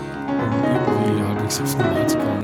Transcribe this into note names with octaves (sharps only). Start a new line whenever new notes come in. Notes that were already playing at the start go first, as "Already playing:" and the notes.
Already playing: C#2 D#3
C#3
C#4
F#2 B3
C#4
C#3 D#4
F#4
G#2 G#4
D#3
C#2
C#3
F#4
D#2 E4
D#4
D#3 D#4
C#4